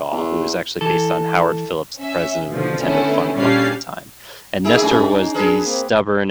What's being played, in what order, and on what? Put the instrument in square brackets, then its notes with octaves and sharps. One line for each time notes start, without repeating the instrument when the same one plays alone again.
[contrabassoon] E2
[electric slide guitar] E3 A4
[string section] C#4 E5
B2 D3 F3
D3 A3 B3 C#4 E4
A#2 G3 C#4 D4 F5 C7
[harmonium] A#3 E5 [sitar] D#4 E4 G#4
[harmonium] F#2 G3 A3 [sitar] A#3 C#4
[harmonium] D#4
[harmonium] D4 [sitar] G#4 A#4 B4
[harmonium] A#3 C4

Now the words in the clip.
All, who was actually based on Howard Phillips, the president of the Nintendo Fun Club at the time, and Nestor was the stubborn